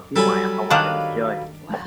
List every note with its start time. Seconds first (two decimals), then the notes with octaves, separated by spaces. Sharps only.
0.16 F#3 G3 A4 G#5 B5
0.70 D#3 D4 B4 F5 F#5